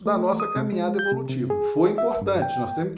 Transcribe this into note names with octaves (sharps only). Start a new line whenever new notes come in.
A3
D#6
C3
G#3
G6
C3
C3
G#4
E5
G2
G5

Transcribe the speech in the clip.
da nossa caminhada evolutiva. Foi importante, nós temos